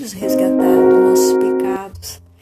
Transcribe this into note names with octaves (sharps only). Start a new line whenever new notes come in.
C4 D#4
F#4 A#4
F#4 A#4